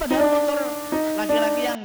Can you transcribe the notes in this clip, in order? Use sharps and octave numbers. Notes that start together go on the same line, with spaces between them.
D#4
D4
D#4
D4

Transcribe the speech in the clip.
padahal motor laki-laki yang